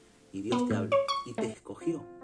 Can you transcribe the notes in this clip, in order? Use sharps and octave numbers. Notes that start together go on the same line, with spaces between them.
B3
A2
C#5
C#6
A3